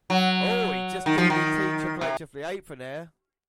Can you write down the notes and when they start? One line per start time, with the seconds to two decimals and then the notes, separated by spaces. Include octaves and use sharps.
0.10 F#3
1.06 D#3
1.18 F3
1.30 D#3
2.01 C3